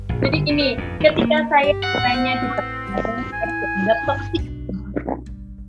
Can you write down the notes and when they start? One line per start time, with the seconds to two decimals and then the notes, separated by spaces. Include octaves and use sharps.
0.09 A#1
0.32 G1
0.49 C3
0.78 F2
1.00 D#3
1.19 A#3
1.83 C4 F#5
3.33 G#5